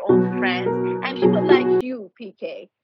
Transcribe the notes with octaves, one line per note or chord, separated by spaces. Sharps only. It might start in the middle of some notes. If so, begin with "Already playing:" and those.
B2 F#3 F#4
A#4
B2 F#3 G#4
F#4